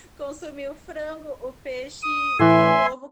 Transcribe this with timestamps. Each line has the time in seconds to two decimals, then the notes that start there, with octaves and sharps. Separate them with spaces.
2.03 D#6
2.39 A2 E3 E5 G#5 C6